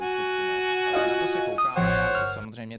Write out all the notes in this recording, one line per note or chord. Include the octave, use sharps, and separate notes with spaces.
F#4 G#5
F4 D#5 F5
D#6
A1 F3 C5 C#5 F#5 G5
G1 F6